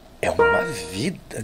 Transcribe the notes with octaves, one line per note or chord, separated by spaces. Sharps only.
A#4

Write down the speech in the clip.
é uma vida.